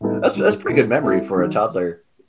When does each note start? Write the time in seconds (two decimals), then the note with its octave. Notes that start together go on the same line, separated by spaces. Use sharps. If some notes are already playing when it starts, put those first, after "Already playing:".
0.01 A2 G3 B3 D#4 A4
0.35 G3 D#4 G4
0.68 B2 A3 E4 B4
1.03 G3 C4 E4 A4 E5
1.36 D#3 F#3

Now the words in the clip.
that's that's pretty good memory for a toddler